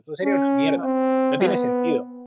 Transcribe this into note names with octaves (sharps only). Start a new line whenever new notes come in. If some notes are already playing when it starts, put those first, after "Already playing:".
C#4
C4
B3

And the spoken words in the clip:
Esto sería una mierda. No, tiene mm. sentido.